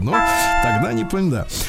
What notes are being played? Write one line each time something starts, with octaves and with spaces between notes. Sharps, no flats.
E4 F5 A5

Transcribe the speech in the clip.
Но тогда не понял, да.